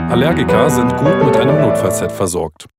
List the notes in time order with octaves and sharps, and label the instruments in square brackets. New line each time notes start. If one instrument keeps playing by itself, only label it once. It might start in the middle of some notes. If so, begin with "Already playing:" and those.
Already playing: [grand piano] E2
F#3
E2
F#3 B4
B2
B2
G3 C#5
A2 A4
C#5
E3 D5
A2 E5
D5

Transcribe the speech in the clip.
Allergiker sind gut mit einem Notfallset versorgt.